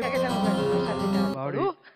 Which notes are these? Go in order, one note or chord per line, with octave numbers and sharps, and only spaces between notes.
F2 C#5
F2 C5
G3 E4
F2 F4
C#3
F2
C3
G3
C#4